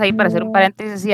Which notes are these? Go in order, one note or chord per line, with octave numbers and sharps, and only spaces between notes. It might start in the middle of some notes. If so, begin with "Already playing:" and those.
A3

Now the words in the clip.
ahí para hacer un paréntesis,